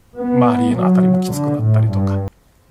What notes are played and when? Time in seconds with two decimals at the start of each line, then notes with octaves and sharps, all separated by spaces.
0.16 B3
0.75 F#3
1.33 D3
1.62 A2
1.91 G2